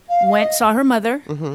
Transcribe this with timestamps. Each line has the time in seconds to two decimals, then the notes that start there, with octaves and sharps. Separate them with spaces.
0.08 F5
0.26 F5
0.30 D#5